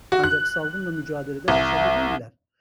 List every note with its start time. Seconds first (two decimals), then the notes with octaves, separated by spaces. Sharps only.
0.12 F#4
0.24 F#6
1.48 C2